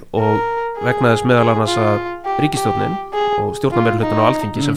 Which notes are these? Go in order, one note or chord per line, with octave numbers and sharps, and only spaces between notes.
A#4
G#4
G#4
F4
G4
G4
G#4
F4
D#4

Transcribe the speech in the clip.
og vegna þess meðal annars að ríkistjórnin og stjórnameirulhutin á alþingi sem